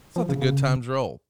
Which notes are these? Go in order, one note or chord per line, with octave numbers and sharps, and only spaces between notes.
F3
C#3
C#3